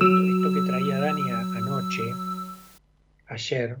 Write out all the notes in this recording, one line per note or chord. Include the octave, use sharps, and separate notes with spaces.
F#3 E6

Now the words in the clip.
esto, esto que traía Dani anoche, ayer,